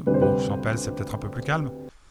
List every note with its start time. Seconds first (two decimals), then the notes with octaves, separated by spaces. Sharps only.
0.07 D2 C3 G3 B4
0.14 C5
0.21 G4 B4